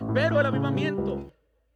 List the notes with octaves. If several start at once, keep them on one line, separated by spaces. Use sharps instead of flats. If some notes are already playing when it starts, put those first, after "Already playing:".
Already playing: A1
A2
A2
C#3
G3
C#2